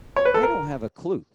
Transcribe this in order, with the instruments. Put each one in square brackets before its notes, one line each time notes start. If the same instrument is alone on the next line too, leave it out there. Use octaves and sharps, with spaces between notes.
[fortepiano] C#5
B4
A4
A#4